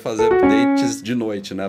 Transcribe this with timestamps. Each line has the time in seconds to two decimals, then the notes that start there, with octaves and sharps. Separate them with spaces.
0.19 A4
0.31 F#4
0.43 C#4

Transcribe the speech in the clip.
fazer updates de noite, né?